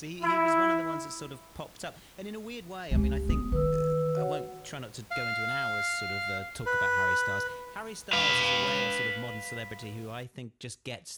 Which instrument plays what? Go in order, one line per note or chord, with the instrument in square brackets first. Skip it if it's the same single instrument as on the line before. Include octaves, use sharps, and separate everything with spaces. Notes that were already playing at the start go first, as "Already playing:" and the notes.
[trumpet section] E4
[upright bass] C#2 C#3 [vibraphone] G#3 G4
[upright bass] B3 [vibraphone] D#6
[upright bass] D#3 E3 [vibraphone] B4 E6
[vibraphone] F#4 C#5 F#5
[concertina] F5
B4
[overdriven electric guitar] B4 F5